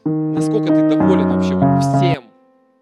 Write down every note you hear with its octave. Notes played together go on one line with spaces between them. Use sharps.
D#3
D#3
D#4
F#2
F#2
C#3
C#3